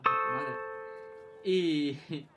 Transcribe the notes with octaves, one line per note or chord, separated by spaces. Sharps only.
A4 C5 C#6 D#6 E6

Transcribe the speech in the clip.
que será tu madre. Y,